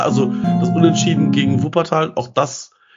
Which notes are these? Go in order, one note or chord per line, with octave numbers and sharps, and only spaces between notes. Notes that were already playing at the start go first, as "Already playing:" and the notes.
Already playing: F#5
B2 G#3 B3
A#2 F3 A3 F5
C3 E3 G#3
C#3 F3 G#3 C#4
A2 F3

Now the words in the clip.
Also das Unentschieden gegen Wuppertal, auch das,